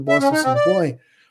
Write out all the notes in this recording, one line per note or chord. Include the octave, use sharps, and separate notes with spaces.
E5
C#4
D#4
C4
D5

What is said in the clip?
Boston se impõe,